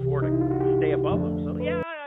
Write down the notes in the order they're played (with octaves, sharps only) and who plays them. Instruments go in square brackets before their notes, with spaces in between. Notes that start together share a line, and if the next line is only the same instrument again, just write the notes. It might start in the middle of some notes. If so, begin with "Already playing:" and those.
Already playing: [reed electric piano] C2 C3 E3 G4
D#4
E4
F4
F#4
G4
F2 D3 F3 A3 D4
B4